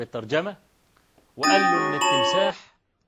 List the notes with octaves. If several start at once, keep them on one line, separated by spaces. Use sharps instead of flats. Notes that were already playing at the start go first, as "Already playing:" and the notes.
C#4 D4 F#4 G5 D#6 A6 A#6 D#7
F#3 G#3 C#6
F4 C#5 A5 E7 F#7